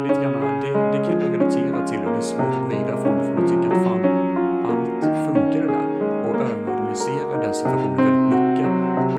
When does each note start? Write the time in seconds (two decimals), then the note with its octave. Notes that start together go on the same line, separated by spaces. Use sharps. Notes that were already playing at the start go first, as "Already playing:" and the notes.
Already playing: C#3
0.09 C#4
0.42 G#4
0.74 G#3
1.07 F3
1.40 C#4
1.73 F4
2.06 A#3
2.39 C3
2.72 G#3
3.05 C#4
3.37 F3
3.71 F#3
4.04 C#4
4.36 F4
4.69 A#3
5.02 D#3
5.35 C#4
5.68 G#4
6.01 G#3
6.34 A#3
6.67 F#4
7.00 A#4
7.33 D#4
7.65 C3
7.98 C4
8.32 F#4
8.64 F#3
8.97 C3